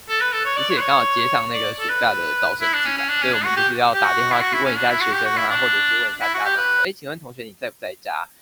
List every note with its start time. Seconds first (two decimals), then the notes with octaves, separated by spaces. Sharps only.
0.09 A4
0.21 B4
0.33 A4
0.45 C#5
0.57 D5
0.70 C#5
0.77 B4
0.80 C#5
1.53 D5
1.79 A4
1.89 B4
2.61 E4
2.73 D4
2.85 C#4
2.97 C#4
3.09 D4
3.22 C#4
3.33 D4
3.45 F#4
3.57 G4
3.94 G4
4.05 F#4
4.31 E4
4.41 F#4
4.53 E4
4.65 C#4
4.77 D4
4.89 E4
5.01 F#4
5.14 G4
5.25 F#4
5.37 E4
5.49 D4
6.21 E4
6.34 F#4
6.45 G4
6.57 B4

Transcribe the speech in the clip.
其实也刚好接上那个暑假的招生季啦，所以我们就是要打电话去问一下学生啊，或者是问一下家长说，哎、欸，请问同学你在不在家？